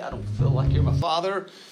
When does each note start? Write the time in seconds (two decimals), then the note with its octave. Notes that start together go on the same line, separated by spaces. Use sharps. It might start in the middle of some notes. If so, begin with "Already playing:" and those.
0.12 G#2
0.39 F#2 A#2 C#3
0.66 F2